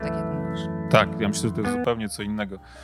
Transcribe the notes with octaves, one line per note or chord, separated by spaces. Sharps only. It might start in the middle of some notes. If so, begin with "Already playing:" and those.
Already playing: F#2 E3 A3
B3